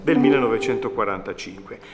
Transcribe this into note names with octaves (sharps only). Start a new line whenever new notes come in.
C#4
B3
G4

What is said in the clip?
del 1945.